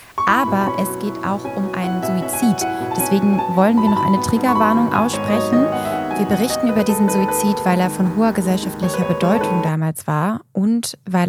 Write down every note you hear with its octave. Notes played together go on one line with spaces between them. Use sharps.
C#6
E4 B5
B2
B5
C#4 C#6
F#3
E4
B2
C#4 G#5
F#3
E4 F#5
B2 E5
C#4 E5
G#5
F#3 F#5
E4 F#5
B2
A5
C#4 G#5
F#3
G#5
B3 A5
G#2
F#3 B5
A5
D#3 B5
B3
G#2
C#6
F#3 B5
D#3
B3 G#5
G#2 C#5
D#5
F#3 C#5
D#3 D#5
B3 F#5
E5
G#2 F#5
F#3 G#5
D#3 F#5
D#2 D#5
D#2 B4
B4
G#3 A4
D#3 B4
A4
D#2 B4
D#2
G#3
D#3
D#2
D#2
G#3
D#3
D#2 C#5
B4
D#2 C#5
G#3 C#5
A4
D#3 B4